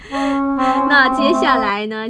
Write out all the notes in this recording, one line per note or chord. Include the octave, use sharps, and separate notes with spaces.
C#4
C4
C#4
C4
A3
C4
C4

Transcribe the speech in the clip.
那接下来呢？